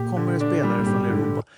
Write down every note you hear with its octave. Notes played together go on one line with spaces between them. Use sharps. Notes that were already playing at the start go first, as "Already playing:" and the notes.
Already playing: A#2 G4
D3
D4
G3
A#2
G#2 G4
G#2 D3
A#2